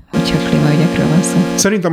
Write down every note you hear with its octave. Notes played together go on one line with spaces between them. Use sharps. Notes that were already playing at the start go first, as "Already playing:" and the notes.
F3 A#3 C#4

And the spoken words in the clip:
hogyha klímaügyekről van szó? Szerintem